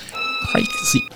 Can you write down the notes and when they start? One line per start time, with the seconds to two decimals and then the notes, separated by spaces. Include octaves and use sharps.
0.14 E6
0.47 D#6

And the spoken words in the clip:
Crazy.